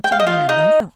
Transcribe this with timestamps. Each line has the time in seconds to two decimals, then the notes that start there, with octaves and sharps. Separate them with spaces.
0.04 G5
0.12 F5
0.20 D#5
0.27 F4 F5
0.49 D#4 D#5